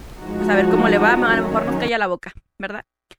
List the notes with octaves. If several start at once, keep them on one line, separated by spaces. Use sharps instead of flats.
F3 G#3 D#4 F#4
D#3 F#3 C#4